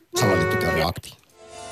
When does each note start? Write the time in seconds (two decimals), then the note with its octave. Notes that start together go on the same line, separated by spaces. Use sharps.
0.13 F4
0.17 G#2 D#3 F#3 F#4
0.68 F#3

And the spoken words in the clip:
Salaliittoteoria Akti.